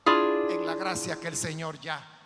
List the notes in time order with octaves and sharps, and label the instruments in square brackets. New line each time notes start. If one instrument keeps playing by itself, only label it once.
[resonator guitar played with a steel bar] D4 E4 F4 G#4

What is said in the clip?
en la gracia que el Señor ya